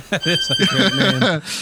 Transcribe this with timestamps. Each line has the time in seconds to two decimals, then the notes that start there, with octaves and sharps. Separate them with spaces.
0.24 G6